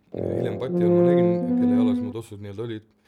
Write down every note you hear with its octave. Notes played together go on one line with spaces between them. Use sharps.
F1
F3
B3